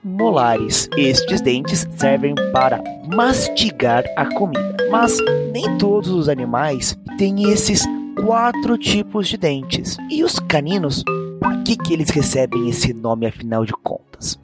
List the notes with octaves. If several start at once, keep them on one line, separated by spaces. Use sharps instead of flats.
F3 E4
A4
B3 D4 G4
E3 B4
C5
B4
A3 C4
E3
A3 C4
G3 C5
D5
E5
D4
F5
G3 A4
B4
C5
D5
D4 E5
G3 D5
C5
D5
E5
B3 D4
E5
G3 D5
B4
B3 D4
A4
A4
D3 B4
F3 B3 D4
D3
F3 B3 D4
G3
B3 D4
G3 A4
B3 D4
G3
D4
G3
D4
F3
C4
F3
C4
E3 G4
G3 B3
E3
G3 B3
D3 F4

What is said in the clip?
molares. Estes dentes servem para mastigar a comida. Mas nem todos os animais têm esses quatro tipos de dentes. E os caninos, por que, que eles recebem esse nome afinal de contas?